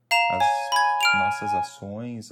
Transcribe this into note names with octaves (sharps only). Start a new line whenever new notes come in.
F5 A#5 E7
C#5 G#5
B5 G#6
F6 D7 F7